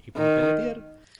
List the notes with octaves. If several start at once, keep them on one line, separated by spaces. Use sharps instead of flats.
D#3